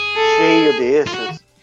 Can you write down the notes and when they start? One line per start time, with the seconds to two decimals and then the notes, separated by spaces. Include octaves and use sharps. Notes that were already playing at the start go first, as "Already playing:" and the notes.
Already playing: G#4
0.17 A4
1.07 F4
1.14 F#4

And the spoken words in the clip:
Cheio desses.